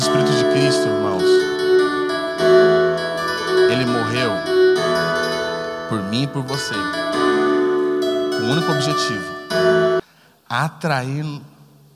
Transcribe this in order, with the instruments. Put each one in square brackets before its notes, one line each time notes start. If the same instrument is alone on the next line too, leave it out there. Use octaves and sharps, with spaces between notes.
[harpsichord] D2 D3 A3 E5
E4
E4
F#4
A4
F#4
D4
E4
E2 E3 A3 F#4
E4
D5
B4
A4
F#4
E4
D4
E4
F#4
E2 E3 B3 A4
B4
A4
B4
A4
A4
B4
D4
E4
D2 D3 B3 D4
E5
F#5
F#5
D5
E5
D5
F#2 E3 A3 B4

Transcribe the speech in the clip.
Espírito de Cristo, irmãos, ele morreu por mim e por você, com o um único objetivo: atrair